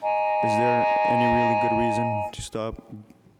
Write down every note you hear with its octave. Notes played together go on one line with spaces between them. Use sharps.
D#5 G#5 A#5